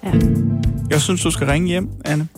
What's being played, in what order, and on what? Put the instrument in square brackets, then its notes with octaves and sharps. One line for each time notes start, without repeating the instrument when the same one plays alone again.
[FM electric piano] G#2 C#3 E3 A3 A#3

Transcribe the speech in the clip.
Ja. Jeg synes, du skal ringe hjem, Anne.